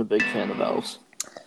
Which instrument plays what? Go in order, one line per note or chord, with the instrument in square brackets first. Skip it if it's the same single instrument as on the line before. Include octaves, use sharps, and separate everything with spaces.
[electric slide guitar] G#3 A#3 B3 [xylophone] A6 B6 E7